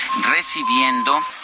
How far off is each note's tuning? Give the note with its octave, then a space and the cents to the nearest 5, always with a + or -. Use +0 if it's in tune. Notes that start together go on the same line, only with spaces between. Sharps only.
C6 +35
C6 -35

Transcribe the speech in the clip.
recibiendo